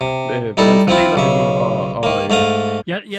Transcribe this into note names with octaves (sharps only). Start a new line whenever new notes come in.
C3
G3 D#4 E4 A4
F3 C4 E4 F4
B1 C#3 E5
D#3 A#3
G#2 A3 F5 D#6